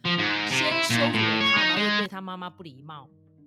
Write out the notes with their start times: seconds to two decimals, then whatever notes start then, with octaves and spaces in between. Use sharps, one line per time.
0.06 F3
0.19 G#2
0.51 C3
0.72 E4
0.90 A#2
1.14 A2
1.41 C#5
1.57 D#4
1.77 G#3